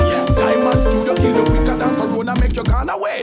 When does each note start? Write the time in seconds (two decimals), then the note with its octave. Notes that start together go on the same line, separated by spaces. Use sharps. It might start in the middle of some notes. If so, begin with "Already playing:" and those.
Already playing: F4 D5
0.12 C4
0.37 A3 C5
0.50 D5
0.61 C4 C5
0.85 A3 C5
1.10 F4
1.24 A4
1.34 D#3 A#4
1.57 D#3
1.82 C4 D4